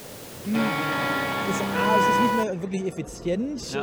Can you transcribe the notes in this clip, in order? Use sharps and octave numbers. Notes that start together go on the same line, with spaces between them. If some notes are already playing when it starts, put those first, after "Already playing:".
D3 D#3 C#4
C2 G2
B4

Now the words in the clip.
mh, es, A, es ist nicht mehr wirklich effizient Ja.